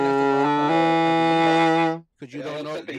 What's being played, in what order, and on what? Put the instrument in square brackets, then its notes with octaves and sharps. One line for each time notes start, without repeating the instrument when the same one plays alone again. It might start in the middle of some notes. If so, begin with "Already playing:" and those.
Already playing: [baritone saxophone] C#3
D3
E3